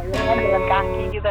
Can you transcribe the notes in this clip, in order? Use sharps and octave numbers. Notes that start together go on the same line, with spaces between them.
F#3 A3 C#4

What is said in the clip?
ya kan jalan kaki kita